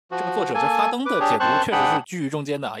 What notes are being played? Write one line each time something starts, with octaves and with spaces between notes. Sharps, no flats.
F3 F#4
A#3 A4 G#5
B4 D6
D4 G4 G#4 C#5
F#2 C4 C5 A5 C#6 F#6
G#2 D4 G#4 F#5 G5 B5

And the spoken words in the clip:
这个作者就是哈登的解读确实是居于中间的啊。